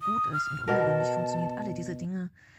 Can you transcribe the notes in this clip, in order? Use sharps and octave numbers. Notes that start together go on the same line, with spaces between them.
D#6
F6
B2 A#4 A5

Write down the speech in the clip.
gut ist und ungewöhnlich funktioniert. Alle diese Dinge